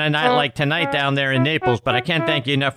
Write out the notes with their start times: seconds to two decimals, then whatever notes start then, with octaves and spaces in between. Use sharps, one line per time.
0.23 B3
0.79 C#4
1.35 E4
1.62 F#4
1.91 F#4
2.19 E4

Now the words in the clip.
a night like tonight down there in Naples. But I can't thank you enough